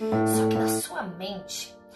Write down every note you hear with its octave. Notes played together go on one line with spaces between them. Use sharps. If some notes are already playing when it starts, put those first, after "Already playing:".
Already playing: A3
A2
A3
A2